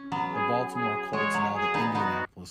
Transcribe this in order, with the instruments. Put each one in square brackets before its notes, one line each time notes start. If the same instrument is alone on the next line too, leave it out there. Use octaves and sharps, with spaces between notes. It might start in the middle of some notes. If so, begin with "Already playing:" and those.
Already playing: [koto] C#4
F#3 B3
[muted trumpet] G#4
G#4
[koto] G#3 [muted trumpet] C#5
[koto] F#3
[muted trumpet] G#4
[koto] B3 D#4
[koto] B3 D#4 [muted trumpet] F#4